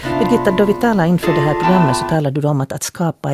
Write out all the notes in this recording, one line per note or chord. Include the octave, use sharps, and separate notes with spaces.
C3 B3 D4 F4
D4 F4 G#4 A4 D#5
A3 B3 F4 G4 G5 A5